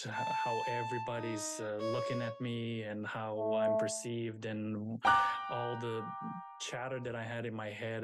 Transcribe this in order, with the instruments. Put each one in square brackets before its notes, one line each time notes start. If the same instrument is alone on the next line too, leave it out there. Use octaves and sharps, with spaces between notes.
[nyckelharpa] A5
D#4
C#5
[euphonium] A3
[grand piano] G5 A#5 D6 F#6